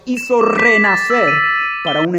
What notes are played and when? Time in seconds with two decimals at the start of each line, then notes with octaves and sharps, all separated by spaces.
0.17 E7
0.41 D6
0.58 B6
0.84 A6
1.10 E6
1.28 D#7
1.87 G7